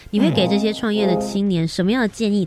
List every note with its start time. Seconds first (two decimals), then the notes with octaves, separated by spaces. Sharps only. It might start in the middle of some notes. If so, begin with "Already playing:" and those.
0.26 A#2 F3 G#3 C4
0.92 C3 F3 G#3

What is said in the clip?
你会嗯给这些创业的青年什么样的建议？